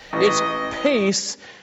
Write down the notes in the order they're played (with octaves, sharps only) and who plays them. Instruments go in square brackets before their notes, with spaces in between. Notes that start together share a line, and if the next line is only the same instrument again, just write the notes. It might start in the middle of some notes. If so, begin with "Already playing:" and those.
[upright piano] A1 [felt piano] B4 C#6 [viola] D#5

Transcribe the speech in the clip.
It's peace